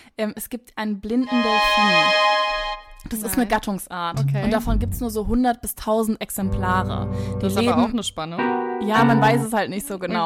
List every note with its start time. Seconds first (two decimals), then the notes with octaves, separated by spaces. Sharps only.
1.28 D#5 G#5 C6
4.14 C#3
4.44 A#3 C#4
4.66 G1 D3
4.80 F#2
4.92 E3
6.39 B1 G2
8.38 B3 F#4 G4 A#4
8.95 C#3 B3 A4 A#4 F#5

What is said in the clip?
ähm, es gibt einen blinden Delfin. Das ist eine Nein. Gattungsart. Okay. Und davon gibt es nur so 100 bis 1000 Exemplare. Die das ist leben, aber auch eine Spanne. ja, man weiß es halt nicht so genau.